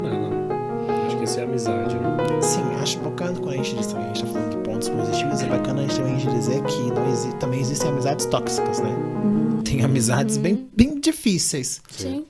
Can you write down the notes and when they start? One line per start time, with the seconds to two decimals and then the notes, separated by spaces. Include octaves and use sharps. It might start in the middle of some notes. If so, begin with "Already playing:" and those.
Already playing: A#2 D#3 G#3 G#4
0.11 D#3 F#4
0.31 D#3 F#4
0.50 B2 G#4
0.69 A#3
0.88 A#3 G#4
1.08 B2
1.27 A#3 F#4
1.46 A#3
1.65 A#3 F4
1.84 B2
2.04 D#3 F4
2.19 D#3 B4
2.30 A#4
2.42 A#3 G#4
2.61 F#3
2.81 B2
3.00 B2
3.19 B2
3.39 F#3
3.57 G#3 A#4
3.77 G#3
3.96 A#2 F4
4.15 A#2
4.35 A#3 D#4
4.54 F#3
4.73 A#3
4.86 F#4
4.92 D#3
4.99 F4
5.12 A#2 F4
5.31 G#3
5.50 G#3 D#4
5.69 A#2
5.89 F3 D#4
6.08 C#3
6.27 C#3 G#4
6.46 G#3
6.65 D#3 B4
6.85 A#3
6.90 F#4
6.97 G#4
7.04 F#3 A#4
7.23 A#3
7.42 B2 B4
7.62 G#3
7.80 B2 B4
8.00 B2
8.19 B2 A#4
8.39 A#3
8.46 F#4
8.58 A#3 G#4
8.78 B2
8.96 D#3
9.15 G#3
9.35 D#3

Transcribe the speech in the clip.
nela, né? Eu Acho que essa é a amizade, né? Sim, acho bacana quando a gente diz também, a gente tá falando de pontos positivos, é bacana a gente também dizer que não exi também existem amizades tóxicas, né? Tem amizades bem, bem difíceis Sim.